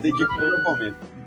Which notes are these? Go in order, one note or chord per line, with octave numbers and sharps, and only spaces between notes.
D6
F6
B5
F#6